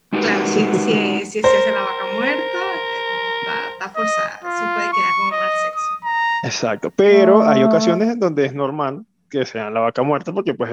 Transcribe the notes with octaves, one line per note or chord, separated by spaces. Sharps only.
G#3 D#4 F#4 G4 A#4 B4
A#4 C5
D#5
F4
C#6
D#5
D#6
A#5
A3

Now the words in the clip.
Claro, si, si, si se hace la vaca muerta, está, está forzada, eso puede quedar como mal sexo. Exacto, pero hay ocasiones en donde es normal que sea la vaca muerta porque pues